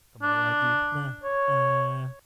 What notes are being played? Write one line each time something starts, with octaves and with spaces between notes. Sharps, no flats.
D4
C#5